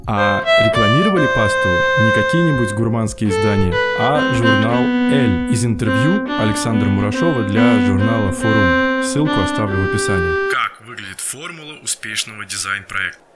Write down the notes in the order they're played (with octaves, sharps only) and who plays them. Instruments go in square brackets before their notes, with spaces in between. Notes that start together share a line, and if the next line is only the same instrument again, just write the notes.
[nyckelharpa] C5
E5
D5
C5
A4
B4
C4
C4
B3
C4
D4
B3
C4
B3
C4
C4
D4
G4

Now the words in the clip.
А рекламировали пасту не какие-нибудь гурманские издания, а журнал «Эль». Из интервью Александра Мурашова для журнала «Форум». Ссылку оставлю в описании. Как выглядит формула успешного дизайн-проекта?